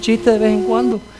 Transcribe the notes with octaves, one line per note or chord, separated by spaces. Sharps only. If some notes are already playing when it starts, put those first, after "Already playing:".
Already playing: F4
F#4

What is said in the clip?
chiste de vez en cuando.